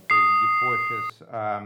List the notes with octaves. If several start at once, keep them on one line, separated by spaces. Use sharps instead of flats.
D#6 C7